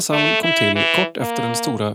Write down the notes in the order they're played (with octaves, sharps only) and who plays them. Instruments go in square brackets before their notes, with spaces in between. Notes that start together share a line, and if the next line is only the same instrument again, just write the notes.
[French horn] A3
E4
E3
A#3